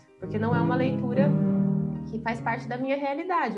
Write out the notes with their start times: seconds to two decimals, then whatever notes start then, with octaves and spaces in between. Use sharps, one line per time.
0.22 G#1 G#2 D#3
0.52 C#3 E3
0.81 E3 G#3
1.12 D#3 G3
1.42 D#2 C#3
2.31 C#3